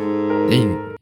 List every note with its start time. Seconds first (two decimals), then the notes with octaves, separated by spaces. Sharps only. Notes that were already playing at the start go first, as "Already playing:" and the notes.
Already playing: G#2 A4
0.30 A#4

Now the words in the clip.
你